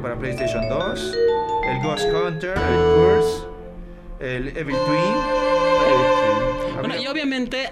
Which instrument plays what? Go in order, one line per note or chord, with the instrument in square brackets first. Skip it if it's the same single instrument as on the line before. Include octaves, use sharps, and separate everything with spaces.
[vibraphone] D5
E5
C#5
F#4
A#4
A5
A5
G3
F5
G#4
[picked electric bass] E2 [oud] D3 [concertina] E4 F#5
[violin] D4 C5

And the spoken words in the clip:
para PlayStation 2. El Ghost Hunter, el Curse, el Evil Twin. Sí. Bueno, y obviamente